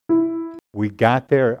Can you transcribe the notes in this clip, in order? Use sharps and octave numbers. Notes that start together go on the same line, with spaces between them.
E4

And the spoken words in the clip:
We got there.